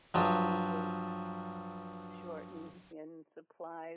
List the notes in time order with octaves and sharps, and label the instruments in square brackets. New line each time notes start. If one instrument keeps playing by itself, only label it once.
[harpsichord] G2 F3 F#3